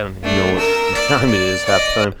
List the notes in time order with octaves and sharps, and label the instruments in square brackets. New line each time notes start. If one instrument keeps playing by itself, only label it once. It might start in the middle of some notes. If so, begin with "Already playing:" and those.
[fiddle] A3 D4
A#4 E6
D5
D5
D5 D#5